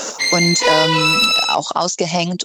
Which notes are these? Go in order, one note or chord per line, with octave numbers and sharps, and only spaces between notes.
C7
B4 B5
E6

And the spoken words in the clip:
und ähm, auch ausgehängt.